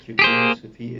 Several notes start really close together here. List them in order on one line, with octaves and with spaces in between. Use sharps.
G4 G#4 C5 A#3